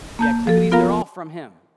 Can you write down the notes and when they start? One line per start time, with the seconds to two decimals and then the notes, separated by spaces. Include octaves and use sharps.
0.19 A#3 A5 G6
0.47 F3 A4
0.72 B3 F4 A#4 F5 A#5